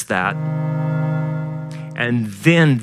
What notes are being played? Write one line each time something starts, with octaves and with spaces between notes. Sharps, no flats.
C3 D#3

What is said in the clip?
that, and then